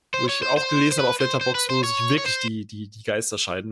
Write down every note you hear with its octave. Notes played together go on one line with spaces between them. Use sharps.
C5
C#5
C5
C5
C5
B4
C5
C5
B4
C5
C#5
C#5
C5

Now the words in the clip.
wo ich auch gelesen habe auf Letterbox, wo sich wirklich die, die, die Geister scheiden,